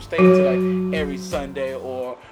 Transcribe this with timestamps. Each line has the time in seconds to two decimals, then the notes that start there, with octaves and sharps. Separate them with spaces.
0.18 F#3 F#4